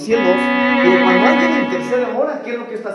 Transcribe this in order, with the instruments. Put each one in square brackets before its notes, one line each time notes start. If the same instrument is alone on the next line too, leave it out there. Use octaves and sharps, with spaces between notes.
[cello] B3 C#4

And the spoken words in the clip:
cielos, mire, cuando alguien intercede ahora, ¿qué es lo que está